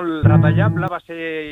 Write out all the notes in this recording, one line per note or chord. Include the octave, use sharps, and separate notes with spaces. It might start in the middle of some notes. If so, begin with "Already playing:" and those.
A2 D#3 E3